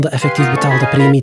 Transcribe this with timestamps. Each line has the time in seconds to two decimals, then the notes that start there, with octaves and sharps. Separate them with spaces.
0.22 G4 B4 F5 G#5 C6
0.38 A#3 B3 D#4 F4
0.55 D3 A3 C#4 C5 A5 C#6
0.69 D#4 F#4 A4 D#5 G#5 B5
0.81 C#3 D#5 F5 G#5
0.98 F4 A#4 B5